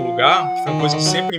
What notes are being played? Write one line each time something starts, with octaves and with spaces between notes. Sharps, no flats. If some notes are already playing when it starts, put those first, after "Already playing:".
Already playing: F3 F5
F#5
D#3 G#5
D3 F#5
D#3
F#3 F#5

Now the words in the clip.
lugar, que foi uma coisa que sempre